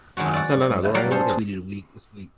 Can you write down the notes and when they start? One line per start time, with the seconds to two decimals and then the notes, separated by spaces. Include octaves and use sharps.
0.17 D#3 F#3 G#3 F#4
0.33 F#4 D5
0.94 F#3 G3 A#3 F#4 D5 F5
1.11 C#4 G#4 A4 C5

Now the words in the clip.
Uh, since no, no, go right ahead. tweet of the week this week.